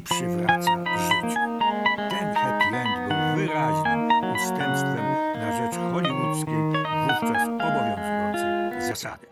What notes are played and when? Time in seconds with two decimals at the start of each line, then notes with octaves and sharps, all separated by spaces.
0.11 F3 B5
0.49 F3 G#5
0.67 A#5
0.86 D#4 B5
1.11 B5
1.23 A#3
1.36 G#5
1.61 G#3 A#5
1.86 B5
1.98 G#3
2.11 B5
2.36 D#4 A#5
2.61 B5
2.73 B3
2.86 B5
3.10 D#3 F#5
3.48 D#4
3.85 A#3 G#5
4.10 A#5
4.23 F#3
4.35 B5
4.60 C#3 F#5
4.97 D#4
5.35 A#3
5.72 F3
6.05 D#5
6.10 D#3 C#5
6.47 D#3
6.74 C#5
6.85 D#4 D#5
7.09 F#5
7.22 A#3
7.35 G#5
7.60 G#3 F5
7.97 G#3
8.34 F4
8.71 B3